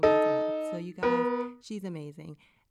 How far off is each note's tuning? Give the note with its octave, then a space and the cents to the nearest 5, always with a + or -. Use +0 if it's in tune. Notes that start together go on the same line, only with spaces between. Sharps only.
D#4 +0 A4 -15
B3 +0 A#4 +45